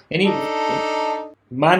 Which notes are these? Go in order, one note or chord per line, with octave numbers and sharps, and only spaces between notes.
D4 D#4 A4